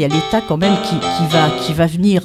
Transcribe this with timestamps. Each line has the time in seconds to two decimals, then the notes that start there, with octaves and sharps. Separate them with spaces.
0.10 G4 A4 C#5
0.62 D#3 G3 A3
1.02 F2 A4 E5 G5
1.30 C3 F#3 B3 D#4 F4 C#5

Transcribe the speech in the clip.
y a l'État quand même qui, qui, va, qui va venir